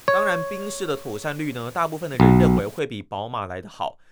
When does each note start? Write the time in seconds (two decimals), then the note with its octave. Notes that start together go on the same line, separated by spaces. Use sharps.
0.08 C#5
2.20 B1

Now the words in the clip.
当然，宾士的妥善率呢，大部分的人认为会比宝马来得好。